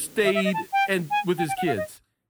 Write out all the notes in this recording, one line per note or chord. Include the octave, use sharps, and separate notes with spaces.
E5
E5
D#5
A5
G5
G#5
G5
G5
F#5
F5
D#5